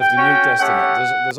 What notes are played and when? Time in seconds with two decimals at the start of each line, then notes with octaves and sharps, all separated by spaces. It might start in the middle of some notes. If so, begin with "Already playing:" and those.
Already playing: G5
0.16 C#4 F#4
0.59 A3 C#4 G4 F#5